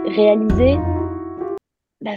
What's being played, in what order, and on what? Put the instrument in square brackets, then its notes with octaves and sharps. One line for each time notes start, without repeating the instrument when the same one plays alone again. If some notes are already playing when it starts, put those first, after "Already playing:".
Already playing: [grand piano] E4 F#4
[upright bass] F2 [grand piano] E4 F#4
[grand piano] D#4 F4
F4
E4 F#4
F#4
F4 G4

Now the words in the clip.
réaliser bah,